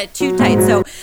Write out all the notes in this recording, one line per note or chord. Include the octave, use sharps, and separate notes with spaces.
F#3
G#2
F#3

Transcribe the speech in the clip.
it too tight. So